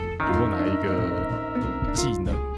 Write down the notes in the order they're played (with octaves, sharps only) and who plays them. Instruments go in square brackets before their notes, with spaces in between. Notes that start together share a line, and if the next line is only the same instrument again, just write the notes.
[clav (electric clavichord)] D#3 [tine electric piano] C#4 D#4 [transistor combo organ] A#4 E5 [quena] D#5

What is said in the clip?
有没有哪一个技能，